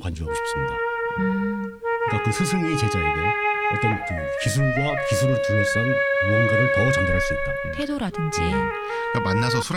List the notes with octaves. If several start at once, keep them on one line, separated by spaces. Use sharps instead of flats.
A#4
A#4
A#4
G#4
G#4
G#4
G#5
F5
D#5
C#5
D#5
D#5
F5
D#5
C#5
G#4
G#4
A#4
G#4
A#4